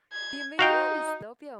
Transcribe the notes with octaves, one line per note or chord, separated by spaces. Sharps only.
G#6
D#4 F#4 F5 G5